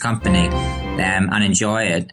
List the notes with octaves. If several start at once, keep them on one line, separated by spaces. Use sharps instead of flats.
D2 C3 F3 C5
C2 C3 F3 G5 C6
G2 G3 C5